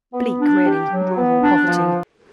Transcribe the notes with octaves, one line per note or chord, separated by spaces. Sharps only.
B3
D4
G4
F#3
B3
D4
F3